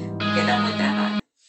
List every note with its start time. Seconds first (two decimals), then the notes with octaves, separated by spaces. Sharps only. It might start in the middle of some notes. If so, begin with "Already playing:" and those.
Already playing: G#2 E3 G3 B3
0.21 G#3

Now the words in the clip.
porque dá muito trabalho,